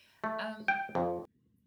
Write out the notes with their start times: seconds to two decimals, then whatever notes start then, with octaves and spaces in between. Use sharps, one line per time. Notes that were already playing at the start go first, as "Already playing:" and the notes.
0.24 A3
0.68 G5
0.95 F2